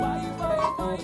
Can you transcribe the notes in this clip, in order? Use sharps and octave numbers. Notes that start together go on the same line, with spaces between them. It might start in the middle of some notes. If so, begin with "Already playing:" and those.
Already playing: A1 A2 E3 C4 F#5
E5
D#5
C#6
C6
F#3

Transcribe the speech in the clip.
vai, vai, vai,